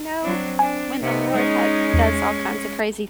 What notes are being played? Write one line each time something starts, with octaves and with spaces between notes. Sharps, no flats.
F#3 C4 D4
D4 G#5
C3 B3 D#4
G#3 C#4
E2